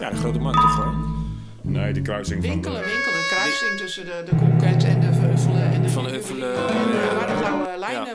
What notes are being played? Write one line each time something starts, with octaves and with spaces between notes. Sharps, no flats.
A1 D#3 A3
B5 D#6
F#1 F#2 C#3
F2 E3
C#5
B2 D#3 E3
D#2 E3 C5
A3 B3
G#3 B3 C4
F#3
D3 D#3 A#3
D4 F4